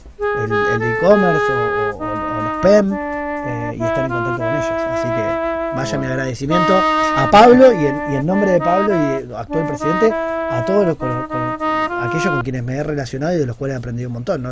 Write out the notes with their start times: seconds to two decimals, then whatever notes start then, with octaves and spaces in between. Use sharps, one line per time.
0.19 G#4
0.49 G#4
0.79 A4
1.09 G#4
1.99 D#4
2.89 D4
3.78 E4
4.09 F4
4.38 E4
6.49 D#4
7.39 D4
8.29 D4
8.59 D#4
8.89 E4
9.48 D4
9.79 D#4
10.09 E4
10.99 D#4
11.28 D#4
11.59 D#4
11.89 F4